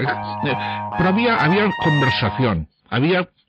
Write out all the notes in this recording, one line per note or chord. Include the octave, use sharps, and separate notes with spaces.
G#2 F#5
G5
G#5
A5
G#2 G5
G#5
G5
G#2 G#5
A2 A5
A5
G#2
B5
A#5
G#2 A#5
G#2